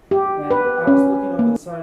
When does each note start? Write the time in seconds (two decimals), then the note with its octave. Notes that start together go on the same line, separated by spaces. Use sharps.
0.11 G4
0.51 B4
0.87 C#4
1.39 A#3